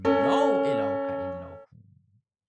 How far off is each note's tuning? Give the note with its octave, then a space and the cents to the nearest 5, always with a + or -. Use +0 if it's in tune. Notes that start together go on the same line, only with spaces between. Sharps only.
C#4 +0 A4 +30